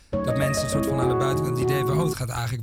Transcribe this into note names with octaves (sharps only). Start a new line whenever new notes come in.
C#3 F#3 A3 D#4 C#5
D#5
D#5
D#5
E3 G#3 C4 E4 C#5
G#4
F#4
C3 D#3 A3 D#4
F#4
D#3 A3 C#4 F#4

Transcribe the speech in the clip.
dat mensen een soort van aan de buitenkant het idee hebben, oh, het gaat eigenlijk